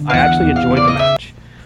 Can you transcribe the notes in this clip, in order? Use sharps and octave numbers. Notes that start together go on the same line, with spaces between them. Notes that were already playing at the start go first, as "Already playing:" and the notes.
Already playing: D3
F5
E2 F#5
E2
F5
C#3
D5
D#5
E5